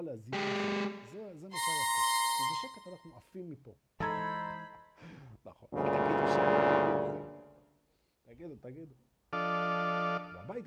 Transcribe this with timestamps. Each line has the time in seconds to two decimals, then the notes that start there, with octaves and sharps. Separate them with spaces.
0.33 G#3 G4
1.54 A#5 C6
1.96 C6
4.00 E3 G#3 D#4 A4 C5 A#5 B5 G#6
5.72 D2 G2 A#2 C#3
9.33 F3 D4 A4 D5 D#5 F5